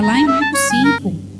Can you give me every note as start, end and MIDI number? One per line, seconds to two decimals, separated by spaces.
0.03 0.24 82
0.27 0.37 76
0.41 0.49 81
0.54 0.69 73
0.70 0.82 80
0.84 0.96 70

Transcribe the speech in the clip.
lá em Marcos 5.